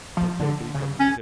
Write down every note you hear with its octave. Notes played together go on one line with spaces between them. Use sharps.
F3
D3
C#3
C#4